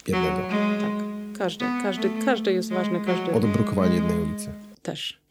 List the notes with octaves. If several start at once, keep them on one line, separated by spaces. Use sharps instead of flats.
F#3
G#3
B3
A3
G#3
F#3
G#3
G#3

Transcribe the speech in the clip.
Jednego. Tak. Każdy, każdy, każdy jest ważny, każdy Odbrukowanie jednej ulicy. też.